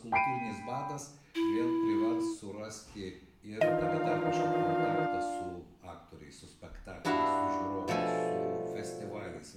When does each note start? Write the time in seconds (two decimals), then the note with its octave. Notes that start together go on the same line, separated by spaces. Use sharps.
0.12 G5 B5 C7 D7 D#7
1.35 E4
3.61 D#3 E3 D4 D#4 F4 D#5 F5
7.05 G2 D4 E4 F#4 E5 F5
7.88 B2 F3 A3 A4 G#5